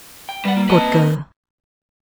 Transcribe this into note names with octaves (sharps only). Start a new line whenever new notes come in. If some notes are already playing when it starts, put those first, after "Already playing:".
G5
G3 B4 F#5
A#3 F4
A#3 C4 B4 D#5 A5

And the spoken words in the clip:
Cột cờ